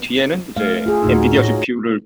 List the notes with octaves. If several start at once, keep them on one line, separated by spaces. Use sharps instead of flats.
A3 F5
F4 G#4
D2 A2 D#4 F#4 E6
A2 C#5 A#5 A#6